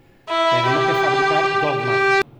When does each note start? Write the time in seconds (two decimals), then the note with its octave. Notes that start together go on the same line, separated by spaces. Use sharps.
0.29 E4
0.67 G4
1.82 G4